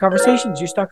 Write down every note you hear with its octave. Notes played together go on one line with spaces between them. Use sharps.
E4 A#4 B4 C#5 F#5